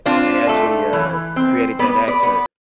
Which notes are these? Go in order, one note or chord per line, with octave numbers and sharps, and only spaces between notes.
C4 D4 F4
A3
E3
C4
B3 B4 D5
B4 D5
B3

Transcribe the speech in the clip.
they actually uh, created that act to